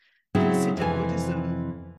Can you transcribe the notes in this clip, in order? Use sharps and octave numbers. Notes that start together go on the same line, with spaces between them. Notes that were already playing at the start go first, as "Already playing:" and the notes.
C#3 F#3 C4 D#4 E4 G#4
F2 C3 E3 G#5